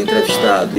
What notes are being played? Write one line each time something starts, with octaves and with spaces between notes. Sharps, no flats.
A4
A2 F#3 B4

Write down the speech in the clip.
entrevistado.